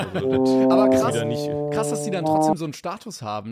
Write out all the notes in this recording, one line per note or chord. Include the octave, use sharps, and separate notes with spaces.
C3
D3
D#3